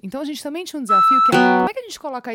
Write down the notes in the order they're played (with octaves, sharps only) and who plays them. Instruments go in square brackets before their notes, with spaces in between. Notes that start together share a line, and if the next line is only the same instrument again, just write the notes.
[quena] E6
[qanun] F#3 B3 [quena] G5